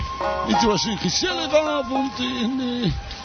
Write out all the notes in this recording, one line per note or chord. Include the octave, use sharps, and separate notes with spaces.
F#3 G#3
F5 G#5 A#5
C4
F5
G#5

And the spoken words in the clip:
het was een gezellige avond. En,